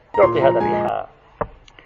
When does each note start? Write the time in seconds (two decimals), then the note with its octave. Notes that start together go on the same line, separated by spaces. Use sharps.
0.14 A#5
0.23 A#2 C6
0.41 F3 A#5
0.60 G#3 G#5
0.73 D#5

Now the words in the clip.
يعطي هذا الإيحاء.